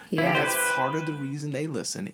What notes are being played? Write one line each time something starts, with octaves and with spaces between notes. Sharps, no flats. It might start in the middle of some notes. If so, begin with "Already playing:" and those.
E4
G4
C5
B4